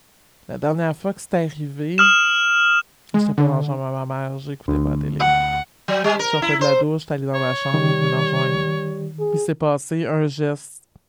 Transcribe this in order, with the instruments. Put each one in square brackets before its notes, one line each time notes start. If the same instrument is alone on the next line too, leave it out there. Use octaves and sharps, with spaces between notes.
[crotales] D#6 F6 E7
[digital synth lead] G#3
D3
[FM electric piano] D2
[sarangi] F#5
[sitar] F#3
G3
A#4
E4
C5
[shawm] C#5
[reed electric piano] D#3 [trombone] G3
[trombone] G#4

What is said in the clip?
La dernière fois que c'était arrivé, j'étais pas dans la chambre de ma mère, j'écoutais pas la télé. Je sortais de la douche, j'étais allé dans ma chambre, il est venu me rejoindre. Il s'est passé un geste